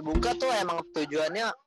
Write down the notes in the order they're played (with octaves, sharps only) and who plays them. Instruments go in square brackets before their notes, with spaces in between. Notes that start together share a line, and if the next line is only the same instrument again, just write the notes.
[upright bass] F4